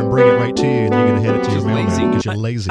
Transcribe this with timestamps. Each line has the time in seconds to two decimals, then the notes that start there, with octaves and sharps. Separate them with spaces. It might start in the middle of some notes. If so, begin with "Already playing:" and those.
Already playing: G3 C4 G4 B4
0.18 B3
0.55 A3 D4 F#4 A4
0.91 B3
1.27 F#3 B3 C4 G4
1.64 A3
2.00 B2 F#3 B3 D4 F#4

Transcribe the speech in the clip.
him bring it right to you and you're going to hand it to your mailman because you're lazy.